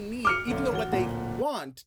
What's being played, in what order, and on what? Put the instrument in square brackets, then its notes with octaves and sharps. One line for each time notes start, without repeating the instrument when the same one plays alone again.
[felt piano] D6 F6 C#7 [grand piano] G7
[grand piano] B1 D3
A1 F#4 G7
D1 A#2 F#5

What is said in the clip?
need, even though what they want